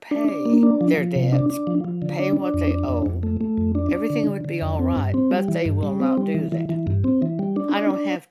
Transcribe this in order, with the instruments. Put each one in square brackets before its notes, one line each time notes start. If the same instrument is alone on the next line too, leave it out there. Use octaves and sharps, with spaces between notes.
[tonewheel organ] D4
D4
A#3
D4
F3
F3
C3
D4
D4
F3
F3
D3
D4
D4
F2
D4
F2
F2
A3
A3
F2
D4
D4
D3
D3
D3
F2
C4
G2
C4
G3
E3
G2
G3
C4
G3
E3
E3
E3
G2
C4
E3
G3
D4
D4
D4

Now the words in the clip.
pay their debts, pay what they owe, everything would be all right, but they will not do that. I don't have